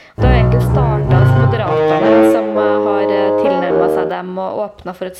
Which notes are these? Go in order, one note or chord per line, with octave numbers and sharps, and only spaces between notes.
B1
C#2 C#3
G#1 C3
D#3
A2
G#2
C#4
D#2